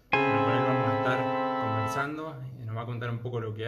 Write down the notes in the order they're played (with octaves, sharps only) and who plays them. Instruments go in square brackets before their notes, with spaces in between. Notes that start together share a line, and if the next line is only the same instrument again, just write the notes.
[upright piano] C#3 [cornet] C4 [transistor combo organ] A4 E5 B5 [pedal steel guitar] C5 G#5